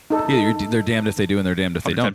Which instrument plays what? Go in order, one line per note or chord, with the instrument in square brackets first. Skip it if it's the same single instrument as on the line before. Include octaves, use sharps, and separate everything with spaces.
[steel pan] D#4 A4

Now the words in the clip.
Yeah, you're, they're damned if they do and they're damned if they don't.